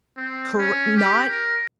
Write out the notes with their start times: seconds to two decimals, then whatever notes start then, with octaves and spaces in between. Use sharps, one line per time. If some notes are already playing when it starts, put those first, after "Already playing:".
0.17 C4
0.59 C#4
0.97 G4
1.30 A#4